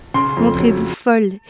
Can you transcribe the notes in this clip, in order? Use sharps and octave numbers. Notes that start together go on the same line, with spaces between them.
C#3 C6
F2
F#3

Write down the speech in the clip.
Montrez-vous folle